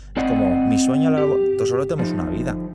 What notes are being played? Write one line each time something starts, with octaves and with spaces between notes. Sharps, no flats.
C4 D5 D#5 F#5 G5
G4
F3 D#4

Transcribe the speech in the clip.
es como mi sueño, a largo- todos solo tenemos una vida.